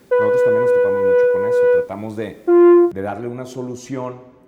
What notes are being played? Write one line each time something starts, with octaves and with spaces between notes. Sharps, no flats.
B4
F4